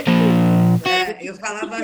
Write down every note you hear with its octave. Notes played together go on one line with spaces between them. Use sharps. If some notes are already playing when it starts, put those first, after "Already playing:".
A#2 F3
F#4